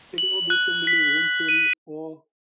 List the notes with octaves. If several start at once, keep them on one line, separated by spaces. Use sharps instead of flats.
F#7
F#6
B6
D#7